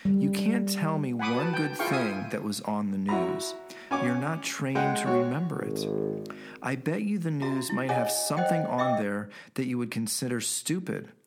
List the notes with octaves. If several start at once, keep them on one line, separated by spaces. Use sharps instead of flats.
G3
F#5 G#5 B5 D6 D#6
F#4 B4 A5
G5
E4 F4 G#4 F5 G5 C#6
E5 F5 G#5 D#6
E4 F#4 A#5
C#4 G#5 D6
G#3 F#5 G5
F#4 C#5
G#1
F#4 E5 A#5
E4
G#4 C#5 D#5 F#5 G#5
C5 D#5 F#5 G5
D#5 E5 G5 D6 E6